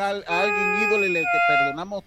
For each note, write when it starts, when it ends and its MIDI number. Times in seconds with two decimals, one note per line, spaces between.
0.30 0.97 68
0.30 1.68 99
1.25 1.73 77